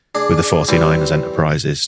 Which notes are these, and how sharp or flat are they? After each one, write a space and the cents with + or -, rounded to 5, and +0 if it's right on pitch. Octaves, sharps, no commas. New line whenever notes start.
D4 +0 G#4 +0 D5 +25
E3 +0 G3 -20 C4 +0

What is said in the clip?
with the 49ers enterprises.